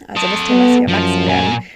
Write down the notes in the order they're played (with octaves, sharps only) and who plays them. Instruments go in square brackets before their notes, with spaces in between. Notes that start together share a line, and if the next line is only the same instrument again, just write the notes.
[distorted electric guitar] A4 D#5
[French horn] B3
[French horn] F#2 [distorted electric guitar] F3
[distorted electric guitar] A#2 G#5